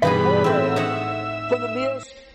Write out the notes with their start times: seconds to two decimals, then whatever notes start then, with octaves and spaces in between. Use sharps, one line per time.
0.03 G2 B2 E3 D#4 G#4 B5
0.44 A2 C4 E5
0.76 D#4 C#5 F#5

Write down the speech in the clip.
at Horeb from the midst